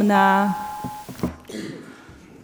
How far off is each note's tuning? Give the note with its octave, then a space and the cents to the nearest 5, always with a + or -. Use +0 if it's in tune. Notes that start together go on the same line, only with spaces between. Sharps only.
G#5 +25 C6 +0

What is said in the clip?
na